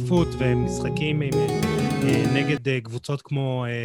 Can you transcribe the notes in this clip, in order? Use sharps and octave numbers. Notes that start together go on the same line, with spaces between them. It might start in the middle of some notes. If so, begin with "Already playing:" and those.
Already playing: B2
C#2 G#4
B2
F#3
D#3
D#3
D#3 G#4
F#4
G#3
A3
C#3 B3
D#4
C#3 C#4
E4
D#4
C#3 B3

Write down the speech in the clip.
הצפיפות ומשחקים עם, אה, נגד קבוצות כמו